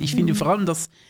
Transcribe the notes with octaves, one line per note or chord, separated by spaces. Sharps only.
D3
B3
G#3